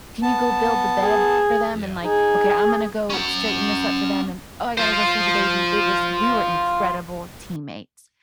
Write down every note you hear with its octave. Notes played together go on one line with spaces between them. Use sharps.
B3 A5
G#4
D#4 G#4
C#4 F#5
F4 C5